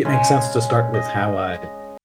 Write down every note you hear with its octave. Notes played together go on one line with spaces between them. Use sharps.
C#3 G#3
D#5